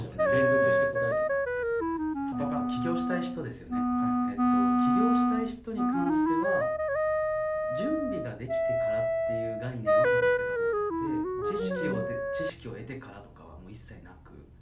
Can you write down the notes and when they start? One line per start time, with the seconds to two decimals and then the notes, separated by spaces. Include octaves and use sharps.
0.19 D#5
0.26 C#5
0.95 C#5
1.12 D#5
1.29 C#5
1.46 B4
1.63 A#4
1.81 E4
1.98 D#4
2.15 C#4
2.32 B3
3.70 B3
4.38 B3
5.75 B3
5.93 C#4
6.05 C#4
6.10 D#4
6.27 E4
6.44 C#5
6.61 D#5
6.78 D#5
6.89 C#5
6.95 D#5
8.50 E5
9.87 D#5
10.04 B4
10.22 B4
10.38 B4
10.56 A#4
10.73 G#4
10.90 E4
11.07 D#4
11.24 F#4
11.42 G#4
11.53 G#4
11.59 A#4
11.70 C#5
11.76 B4
11.93 C#5